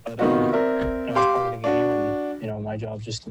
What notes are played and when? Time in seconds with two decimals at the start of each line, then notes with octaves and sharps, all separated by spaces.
0.19 C3 D#3 B3 D#4 F4 F#4
0.52 C4 A#4 D5 E5
1.15 G4 F5 C6 D6
1.64 D4 F#4